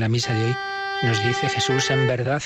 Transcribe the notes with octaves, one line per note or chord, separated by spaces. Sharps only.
G4
A4